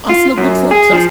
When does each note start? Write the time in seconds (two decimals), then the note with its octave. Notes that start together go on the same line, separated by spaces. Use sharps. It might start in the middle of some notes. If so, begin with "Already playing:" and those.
0.09 F4
0.37 F#2
0.71 G#4
0.92 F3